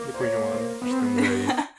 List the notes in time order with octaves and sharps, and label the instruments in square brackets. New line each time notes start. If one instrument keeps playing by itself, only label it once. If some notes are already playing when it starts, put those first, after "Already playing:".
Already playing: [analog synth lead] A#3
[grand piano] C5
C#5
C5
[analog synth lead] B3 [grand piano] B4
[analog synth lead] C4
B3
[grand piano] A#4